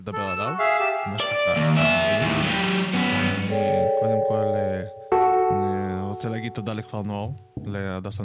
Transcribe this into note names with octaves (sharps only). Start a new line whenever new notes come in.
A4
E6
F#4
G#4 E5 F5
G4 A5
D5
D#2
G#4 E5
D#2 A2
F#3 G4
F#2 B3
G#4 A4 C#5 D5 G5
F#4 A4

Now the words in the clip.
לדבר עליו, ממש ככה כמה מילים. אני קודם כל אה, רוצה להגיד תודה לכפר נוער, להדסה